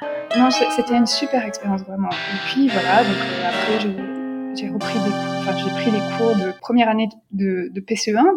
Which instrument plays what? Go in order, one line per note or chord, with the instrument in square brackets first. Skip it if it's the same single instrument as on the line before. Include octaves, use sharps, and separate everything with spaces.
[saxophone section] A3 C4 D#4 [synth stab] D4
[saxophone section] G#3 D4 D#5 [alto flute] A#3 [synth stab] E5 G#6
[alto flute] D#4 [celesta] G#5 [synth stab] C#6 E6 G6
[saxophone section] G#2 [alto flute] B3
[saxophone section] A3 [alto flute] C#5 [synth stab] B6
[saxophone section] F3 G3 C4
[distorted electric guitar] E3 G3
[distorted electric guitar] G#2 A#3 [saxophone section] C3 [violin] F5 A6
[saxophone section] D#3 F#3 G3 [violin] E5 F5
[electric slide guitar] C4 G#4
[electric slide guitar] C3 F3 F4 [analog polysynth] D5 G5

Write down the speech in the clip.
non, c'était une super expérience vraiment. Et puis voilà, donc euh, après j'ai j'ai repris des cours, enfin j'ai pris les cours de première année de, de PCE1,